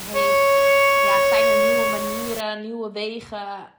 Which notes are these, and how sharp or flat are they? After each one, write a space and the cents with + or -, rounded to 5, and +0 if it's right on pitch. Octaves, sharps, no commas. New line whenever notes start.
C#5 +0